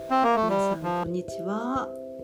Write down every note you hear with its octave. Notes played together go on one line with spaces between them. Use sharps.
C4
A#3
A3
G3
F3